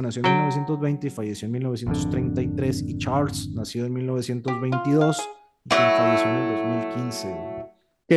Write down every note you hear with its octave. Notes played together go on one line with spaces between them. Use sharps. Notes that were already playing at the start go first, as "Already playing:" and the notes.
F#3 G5
G#1 F2 D3
G4
F4
F5
G#4
F#3 A3 A#3 E4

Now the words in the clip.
nació en 1920 y falleció en 1933, y Charles, nacido en 1922 y quien falleció en el 2015. Que